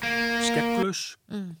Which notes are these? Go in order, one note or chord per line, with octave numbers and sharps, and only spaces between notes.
A#3